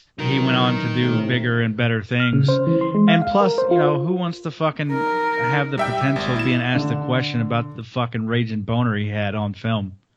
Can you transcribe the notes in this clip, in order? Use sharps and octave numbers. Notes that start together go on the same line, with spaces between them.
C#3 E3 F#3 D#4 A#4
A2 C3
F6
C#3
C5
E3
C6
G#3
F5
F5
A#4
C5
F4
D#4 A#4
G3 E5 G5
G4
G#1
E4 E7
D3